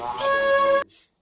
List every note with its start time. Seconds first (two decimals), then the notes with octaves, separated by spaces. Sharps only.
0.21 C#5